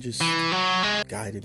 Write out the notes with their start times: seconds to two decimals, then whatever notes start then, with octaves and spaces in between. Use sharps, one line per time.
0.21 E3
0.52 F#3
0.83 G#3